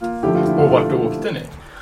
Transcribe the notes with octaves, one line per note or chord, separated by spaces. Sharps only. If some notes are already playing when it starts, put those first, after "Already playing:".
Already playing: A#3 F4
D3 F3 A3 E4 G4
F4
E4
F4
F4 A4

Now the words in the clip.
Och vart åkte ni?